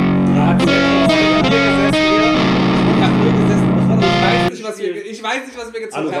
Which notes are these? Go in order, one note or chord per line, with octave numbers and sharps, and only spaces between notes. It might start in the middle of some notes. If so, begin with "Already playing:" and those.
Already playing: C#3 F#3 A#3 C#4
C4
C#4
D#4
C4
C#4
D#4
C3 F#3 A3
F4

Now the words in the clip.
Da hat boah, Sveti, Sveti ja. hier gesessen hier. Was war ich habe hier gesessen. was war das ich weiß nicht, was wir, ich weiß nicht, was wir gezogen Alubari.